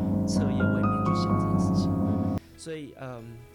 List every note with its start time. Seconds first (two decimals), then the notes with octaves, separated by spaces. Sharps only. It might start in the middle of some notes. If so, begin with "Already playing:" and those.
Already playing: G#1 F#2
0.13 G#1
0.36 G#1
0.60 G#1 F6
0.83 G#1 D#6
1.06 F3 C#6
1.29 G#1 C#6
1.54 F#2
1.77 F#2
2.01 G#1